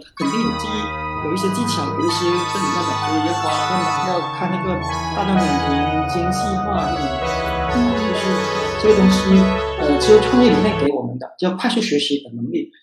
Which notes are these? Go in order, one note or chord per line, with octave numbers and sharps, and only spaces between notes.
C#6
D#3 B5 D#6
D#2
D#3
D#3
G#2
E3
G#2
G#2
B5
D#3 A5 C#6
D#3 B5 D#6
C#6
D#3 B5 D#6
G#2 A5 C#6
D#3 F#5 A5
D#3 A5 C#6
E6
D#3 B5 D#6
D#3 D#6
C#6
B5
C#3 A5 C#6
C#3
E3
E2
C#6
E2 G#5 B5
D#3
D#3 D#5 F#5
E2
C#3
D#2
D#2
D#2
C#2 E5
F#5
C#2 C#5 E5
E3 B4 D#5
C#2
F#2 A4 C#5
F#2 G#4 B4
D#3 B4 D#5
B4
F#2 A4 C#5
D#5
C#2 A4 C#5
C#2 B4 D#5
C#2 B4 D#5
C#2 C#5 E5
C#2 A4 C#5
C#2 F#4 A4
B2 G#4 B4
C#2 G#4 B4
G#2 A4 C#5
E3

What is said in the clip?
它肯定有记忆，有一些技巧，有一些这里面的，所以要花要么要看那个大众点评精细化运营啊，就是这个东西，呃，只有创业里面给我们的叫快速学习的能力。